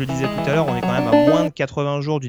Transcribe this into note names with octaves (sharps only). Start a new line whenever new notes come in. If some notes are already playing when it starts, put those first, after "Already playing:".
E3
G#3
E3
E3
F#3
F#3
D4
D4
D#4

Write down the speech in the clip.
le disais tout à l'heure, on est quand même à moins de 80 jours du